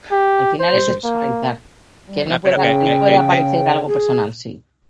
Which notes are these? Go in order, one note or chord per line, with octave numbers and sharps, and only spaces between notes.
G4
C5
A#3
C#3 G5
G#4